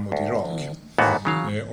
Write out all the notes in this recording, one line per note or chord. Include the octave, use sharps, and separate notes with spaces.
D2
D#2 G#2 E3 A3 B3 F#4
C#3 F#3 F5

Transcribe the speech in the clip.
mot Irak. Mm. Eh,